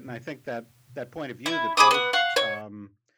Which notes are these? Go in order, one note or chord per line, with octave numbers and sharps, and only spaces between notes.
E4
G#4 B5 D6 D#6
B3 F#5
F5 F#5 C#6
C#5